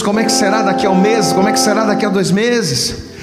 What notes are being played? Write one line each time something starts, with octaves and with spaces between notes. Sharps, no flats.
C#3 F3 C4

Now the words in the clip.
como é que será daqui a um mês? Como é que será daqui a dois meses?